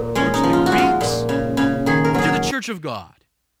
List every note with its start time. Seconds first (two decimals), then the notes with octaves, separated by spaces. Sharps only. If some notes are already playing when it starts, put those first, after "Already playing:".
Already playing: A#2
0.15 G#3 C#4
0.34 D#4
0.44 F3
0.53 F4
0.66 F#4
0.72 G#3
0.78 F4
1.01 A#2
1.29 C#3
1.57 C#3
1.86 D#3 G#4
2.04 A#4
2.14 F#3 G#4
2.24 A#4